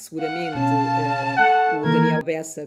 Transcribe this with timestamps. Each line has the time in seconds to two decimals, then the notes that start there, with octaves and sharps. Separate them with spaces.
0.19 F5 F#5
0.55 B2 C#4 A5
1.37 A3 F#5
1.84 D#3 E3 A#3 A#4 G#6